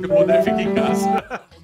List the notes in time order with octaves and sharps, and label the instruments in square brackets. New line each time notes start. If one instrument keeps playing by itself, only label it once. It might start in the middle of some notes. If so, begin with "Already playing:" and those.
Already playing: [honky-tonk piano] F#3
[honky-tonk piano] E3 [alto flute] D5
[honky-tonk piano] F#3
[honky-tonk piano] G3 [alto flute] E5
[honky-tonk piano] A3 [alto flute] F#5
[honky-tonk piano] G3
A3
[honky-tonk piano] G3 [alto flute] F#5
[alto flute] G5